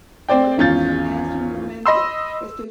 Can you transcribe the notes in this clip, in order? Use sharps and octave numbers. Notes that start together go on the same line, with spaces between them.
C4 C5 D5 G5
G#1 E2 C#4 F4 G6 A6
D#5 B5 C6 E6